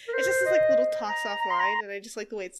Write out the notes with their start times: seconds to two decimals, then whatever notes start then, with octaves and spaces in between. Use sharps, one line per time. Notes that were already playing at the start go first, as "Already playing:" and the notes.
0.08 A#4
0.14 C5
0.46 D#5
1.09 A#5
1.42 A#5
1.50 C6
1.60 A#5